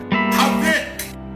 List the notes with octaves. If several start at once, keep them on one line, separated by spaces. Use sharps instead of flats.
G3 A#3 E5 B5